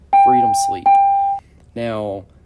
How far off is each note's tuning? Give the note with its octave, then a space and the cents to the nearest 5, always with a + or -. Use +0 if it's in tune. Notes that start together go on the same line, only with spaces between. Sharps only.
G5 +20
G5 +20